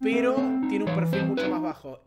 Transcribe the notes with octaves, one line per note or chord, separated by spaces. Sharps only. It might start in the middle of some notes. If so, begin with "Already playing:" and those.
Already playing: C4
A3
C4
D#4
E3 C#5
C4 C5
D#4 B4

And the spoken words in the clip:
pero tiene un perfil mucho más bajo.